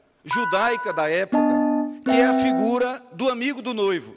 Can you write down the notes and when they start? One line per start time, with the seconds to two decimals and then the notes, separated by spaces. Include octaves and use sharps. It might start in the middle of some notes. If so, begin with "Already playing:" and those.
0.31 B5 F#6
1.32 B3 D4 D#5 A5
2.06 C4 B4 E5 G5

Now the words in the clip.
judaica da época que é a figura do amigo do noivo.